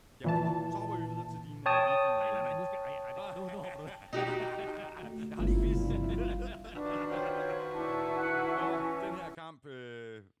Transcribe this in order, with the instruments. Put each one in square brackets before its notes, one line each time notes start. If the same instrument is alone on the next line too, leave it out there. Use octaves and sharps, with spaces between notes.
[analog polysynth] A#2 E3 A5
[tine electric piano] C#5 G5 A5 D#6
[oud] D#4 F#4 G4
[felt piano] A3 F#4
[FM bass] G1 [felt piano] G#2 C#3 A#3 [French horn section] E4 F4
[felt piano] A#1 G2 C3
[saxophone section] D#3 F#4 B4 [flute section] D4
[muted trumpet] F4 [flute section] C5 C#5 G5
[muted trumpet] D4 [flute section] E4 A5 C#6
[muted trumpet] F#5
[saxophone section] E3 [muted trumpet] C#4